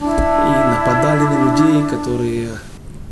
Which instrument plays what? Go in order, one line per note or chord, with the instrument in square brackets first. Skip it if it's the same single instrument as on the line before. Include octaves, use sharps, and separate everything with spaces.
[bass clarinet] D4 [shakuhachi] E4